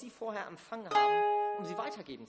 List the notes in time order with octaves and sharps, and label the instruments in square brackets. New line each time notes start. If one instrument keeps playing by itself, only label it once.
[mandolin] G#4 D#5